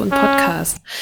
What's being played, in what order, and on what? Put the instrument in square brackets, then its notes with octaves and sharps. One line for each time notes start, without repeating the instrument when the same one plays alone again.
[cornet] C#4